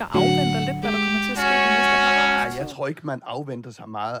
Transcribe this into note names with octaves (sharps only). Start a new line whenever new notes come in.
A2 D3 F#3 F#5
G#3 G4
C#4 F#4